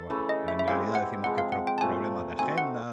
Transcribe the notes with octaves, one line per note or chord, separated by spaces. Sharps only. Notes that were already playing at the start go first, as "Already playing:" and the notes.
Already playing: A4
C#3 E3 A3
D#5
E5
E5
G#3 C4 E4 G4 F5
F#5
C3 F3 G#3 F#5
F5
F#5
G5
A5
A#2 F3 A3 G#5
A3 C4 D#4 F#4 G#5
F#5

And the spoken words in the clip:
bueno, en realidad decimos que es problemas de agenda,